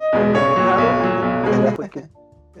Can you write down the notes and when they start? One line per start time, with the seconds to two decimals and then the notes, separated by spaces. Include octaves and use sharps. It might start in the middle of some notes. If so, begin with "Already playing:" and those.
Already playing: D#5
0.13 E2 B2 G#3
0.35 B1 C#5
0.56 A#2 F#3
0.78 B1
1.00 A#2 F#3
1.22 B1
1.43 B2 G#3